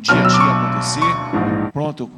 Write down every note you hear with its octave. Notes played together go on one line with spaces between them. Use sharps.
B1 B2 F#3 F6
E6
D6
C#6
C#6
A#1 G#2 E3